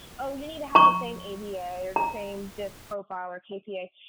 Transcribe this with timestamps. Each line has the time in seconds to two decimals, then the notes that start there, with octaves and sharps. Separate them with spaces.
0.75 A#5 C#6
1.96 A#5